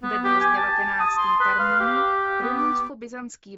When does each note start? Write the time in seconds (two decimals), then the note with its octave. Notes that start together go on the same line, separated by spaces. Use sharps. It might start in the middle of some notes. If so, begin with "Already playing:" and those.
0.03 B3
0.24 G4
0.41 G#5
0.57 A5
1.00 D#6
1.17 C6
1.40 B4
1.59 F5
1.80 G4
2.42 B3
2.57 D6